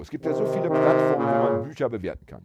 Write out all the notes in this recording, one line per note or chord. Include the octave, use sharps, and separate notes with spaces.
C3 D#3
C3 D#3
A#2 C#3